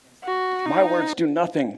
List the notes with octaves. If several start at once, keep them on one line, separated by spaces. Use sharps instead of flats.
F#4
D#4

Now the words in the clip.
My words do nothing.